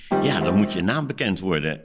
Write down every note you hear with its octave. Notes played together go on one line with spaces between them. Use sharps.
A#1 G#2 D#3 G3 C4 G4
A#1 G#2 D#3 G3 C4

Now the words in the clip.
ja, dan moet je naam bekend worden.